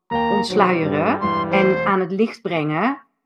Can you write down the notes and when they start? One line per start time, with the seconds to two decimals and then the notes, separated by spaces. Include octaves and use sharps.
0.11 D#2 A#3 G5 A#5
0.50 B2 D#3 F#3 G3 C4
0.83 G2
1.21 E1 G2 E3 C6
1.51 E1 A3 C4 C5